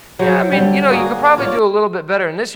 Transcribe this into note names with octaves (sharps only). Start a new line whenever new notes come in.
F#3 C5
D3 G3
A#3 F#4 G#4
F4 C#5 D5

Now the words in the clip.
Yeah, I mean, you know, you could probably do a little bit better in this